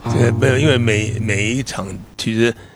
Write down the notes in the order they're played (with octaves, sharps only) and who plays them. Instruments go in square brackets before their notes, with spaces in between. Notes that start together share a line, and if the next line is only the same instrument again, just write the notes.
[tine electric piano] G2 A#2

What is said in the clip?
这没有，因为每每一场其实